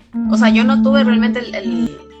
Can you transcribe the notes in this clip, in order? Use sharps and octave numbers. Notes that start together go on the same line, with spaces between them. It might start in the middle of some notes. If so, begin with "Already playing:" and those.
A#3
A3
A#3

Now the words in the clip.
O sea, yo no tuve realmente el,